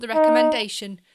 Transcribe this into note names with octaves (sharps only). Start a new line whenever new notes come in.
D#4